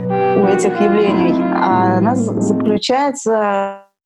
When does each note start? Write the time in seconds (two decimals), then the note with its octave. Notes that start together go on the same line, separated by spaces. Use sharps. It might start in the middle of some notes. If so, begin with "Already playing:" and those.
Already playing: B2 F#3 B3
0.11 G4
0.42 F3 A#3 D4 F#4 G4
0.75 F4
1.06 F#3 A3 C4 D#4 E4
1.38 F4
1.70 A2 E3 G3
2.35 F3 A3 C4 D#4 G#4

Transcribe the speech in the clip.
у этих явлений. А она заключается